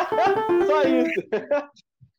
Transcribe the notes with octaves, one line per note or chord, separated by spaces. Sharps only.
A4
G4
A4
F4
G4
E4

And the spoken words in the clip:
Só isso.